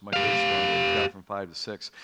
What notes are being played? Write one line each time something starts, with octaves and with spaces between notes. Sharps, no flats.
G4 F5